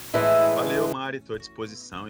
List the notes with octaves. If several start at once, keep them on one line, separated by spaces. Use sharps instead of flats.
A2 E3 G#3 E4